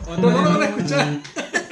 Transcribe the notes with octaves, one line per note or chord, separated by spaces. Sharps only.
F#3
F3
F#3
F3
F#3
G#3
G#3
F3
D3